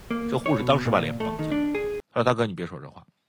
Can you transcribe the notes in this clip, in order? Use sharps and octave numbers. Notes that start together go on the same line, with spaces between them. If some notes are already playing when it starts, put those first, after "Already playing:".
A#3
C#5
B2
A#2
A3
D#3
D4
G#4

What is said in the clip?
这护士当时把脸绷起来，他说：‘大哥，你别说这话，